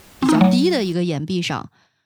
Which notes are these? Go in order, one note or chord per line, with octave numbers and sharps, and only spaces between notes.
C4
D#4
A3
F#3